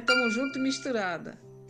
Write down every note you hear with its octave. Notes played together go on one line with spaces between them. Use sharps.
F6 D7